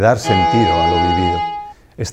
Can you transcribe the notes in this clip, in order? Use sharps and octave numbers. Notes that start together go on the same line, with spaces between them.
E3 G#4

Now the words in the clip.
dar sentido a lo vivido. Es